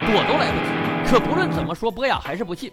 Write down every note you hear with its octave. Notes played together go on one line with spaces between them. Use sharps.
D3 E3 B3 E4 G4 G#4